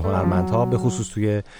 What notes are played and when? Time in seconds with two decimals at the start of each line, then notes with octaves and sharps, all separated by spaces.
0.04 A3
0.13 G3
0.24 F3
0.33 F#3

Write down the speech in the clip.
هنرمندها به خصوص توی